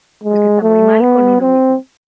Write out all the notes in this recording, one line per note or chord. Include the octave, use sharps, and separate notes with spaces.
G#3
A3
B3
C4